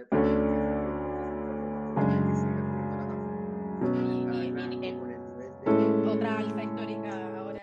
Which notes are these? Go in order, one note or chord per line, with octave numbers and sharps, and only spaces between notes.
D2 D3 A3 C#4
F#2 C#3 G#3 D4 G#4
B2 F#3 C#4
A2 G#3 C#4 E4 A4